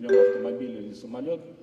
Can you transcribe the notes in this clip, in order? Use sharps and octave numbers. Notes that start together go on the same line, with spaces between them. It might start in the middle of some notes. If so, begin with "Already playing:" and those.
G4 B4